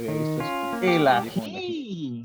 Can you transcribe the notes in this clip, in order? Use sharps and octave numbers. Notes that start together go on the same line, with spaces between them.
D#3
C#4 F4
A#3
G4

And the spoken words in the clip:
había visto eso. ¡El ají!